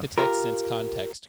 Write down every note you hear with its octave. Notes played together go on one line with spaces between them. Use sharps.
F4 G4 A#4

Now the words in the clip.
the text in its context.